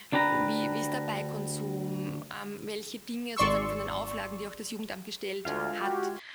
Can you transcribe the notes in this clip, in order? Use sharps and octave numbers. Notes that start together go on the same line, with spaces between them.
D2 D4 G4 B4 A#5
G#1 D5 C6 C#6 E6
D2 G#3 F4 F5
F#4 G4